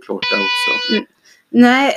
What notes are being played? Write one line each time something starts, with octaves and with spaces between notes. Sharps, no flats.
B4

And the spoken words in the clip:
klart det också. Nej,